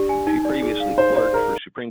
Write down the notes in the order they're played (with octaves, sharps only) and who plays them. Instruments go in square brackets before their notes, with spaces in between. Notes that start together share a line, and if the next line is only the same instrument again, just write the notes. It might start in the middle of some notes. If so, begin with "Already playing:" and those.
Already playing: [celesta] D4 G4 D5
G#5
D#4
D5
G#4
F5
[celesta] D#4 [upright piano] C5
[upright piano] C5 [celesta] D5
[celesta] G#4 [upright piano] A#4